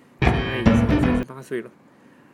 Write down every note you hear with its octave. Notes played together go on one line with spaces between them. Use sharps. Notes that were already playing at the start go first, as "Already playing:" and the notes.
F#1 B1 A2 C3
A2
C#2 A2 C#3 A#3
G1 C2 D4
E1 B3